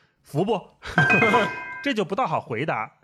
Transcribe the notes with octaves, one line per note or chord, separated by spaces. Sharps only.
G6
D#7
C7
B5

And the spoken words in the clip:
服不？这就不大好回答。